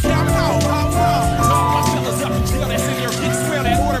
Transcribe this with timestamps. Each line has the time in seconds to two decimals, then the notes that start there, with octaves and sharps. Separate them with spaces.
0.04 F1 F2 D3 D5
0.26 E5
0.49 F1 F2 D3 D5
0.64 D5
0.94 F1 F2 D3 F5
1.39 F1 F2 D3 D6
1.50 B5
1.62 A5
1.73 D5
1.84 C2 B2 E5
2.07 D5
2.29 C2 B2 D5
2.52 C5
2.65 E5
2.74 C2 B2 D5
3.19 C2 B2 E5
3.64 A1 G2 E3 F5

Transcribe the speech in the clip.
come home. Hold on. To all of my fellas up in jail that's in there getting swell that order